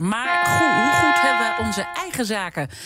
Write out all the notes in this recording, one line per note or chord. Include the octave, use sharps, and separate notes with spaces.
F4 G#5